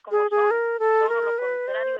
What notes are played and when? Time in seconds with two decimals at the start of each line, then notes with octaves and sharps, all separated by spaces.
0.11 G#4
0.31 G#4
0.51 A#4
0.79 A4
1.09 A#4
1.38 B4
1.68 C5